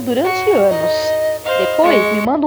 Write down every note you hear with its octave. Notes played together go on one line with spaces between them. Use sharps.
F#4
D#4 D#5
C5 D#5 F5
G#3 C#6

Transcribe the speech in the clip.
durante anos. Depois me manda